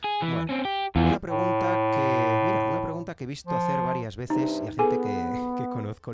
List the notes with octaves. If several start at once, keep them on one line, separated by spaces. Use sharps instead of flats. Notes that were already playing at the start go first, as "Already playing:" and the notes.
G#4
E3
C4 C#4
G4
E2 F4 G#4
A2
F3
G2 C3 D#4
B3 G#4 A4 G#5